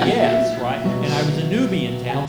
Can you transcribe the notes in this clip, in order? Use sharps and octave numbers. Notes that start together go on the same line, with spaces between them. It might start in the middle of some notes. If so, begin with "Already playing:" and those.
Already playing: A#2 F#3 F#5
E5
B2 F#3
C#3 G#5